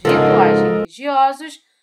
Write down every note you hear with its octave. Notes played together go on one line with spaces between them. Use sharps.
G#2 C#3 F3 A4 A#4 D#5